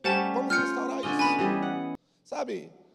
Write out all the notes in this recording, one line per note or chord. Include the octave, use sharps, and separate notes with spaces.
G3 A3 C#4 C5 F#5 A5
F4 F6 G6 C#7
D3 C#4 D#5 G7
B3 B4 G#5 B5
E3 G3 D#5
F#5